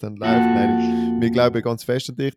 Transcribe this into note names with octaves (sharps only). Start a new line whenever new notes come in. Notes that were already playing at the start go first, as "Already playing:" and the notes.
F2 A#3 F4 F#4 A4